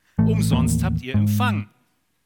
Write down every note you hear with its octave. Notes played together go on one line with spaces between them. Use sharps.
A1 A3
A1 D#2 A#3
G#2